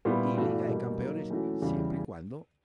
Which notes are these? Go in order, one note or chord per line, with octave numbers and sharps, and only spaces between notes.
A#2 G3 B3 E4
G2 E3 A3 D4 F#4
B2 G3 A#3
F#3 A#3 D#4
E3 A3 C#4 F#4
E2 C#3 E3 G3